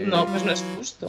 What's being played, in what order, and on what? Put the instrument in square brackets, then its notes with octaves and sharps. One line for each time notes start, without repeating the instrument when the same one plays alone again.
[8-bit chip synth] F3 G3 [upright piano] F4
[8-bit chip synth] G3
E3 F#3